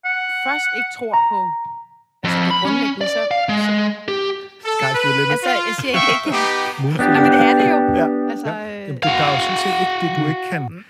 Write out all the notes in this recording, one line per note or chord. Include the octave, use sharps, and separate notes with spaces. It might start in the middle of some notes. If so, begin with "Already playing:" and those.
F#5
A#5
F2
B5
C#4
D5
F5
G#3
G4
A4
B4
F4
E5 F5 G5 C#6
B3 D#4 G4
B3 D4 G4
F#4 F5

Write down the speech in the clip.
først ikke tror på altså det grundlæggende, så... så Sky's the limit. altså, jeg siger ikke, det ikke... Nå, men det er det jo. Ja. Altså, ja. øh, Jamen, det, der er jo sådan set ikke det, du ikke kan.